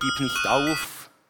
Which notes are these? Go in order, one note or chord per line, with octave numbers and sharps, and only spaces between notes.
D#6 F6
C#6 F#6 D#7
B6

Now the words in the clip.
gib nicht auf,